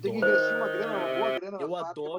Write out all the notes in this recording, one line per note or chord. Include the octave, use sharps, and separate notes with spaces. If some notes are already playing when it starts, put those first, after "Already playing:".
D#3 C5
C3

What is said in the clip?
Tem que investir uma grana, uma boa grana eu adoro...